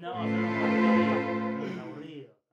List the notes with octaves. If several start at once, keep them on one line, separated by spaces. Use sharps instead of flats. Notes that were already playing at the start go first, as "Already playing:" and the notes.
A2 C#4 F4 A4 B4 C5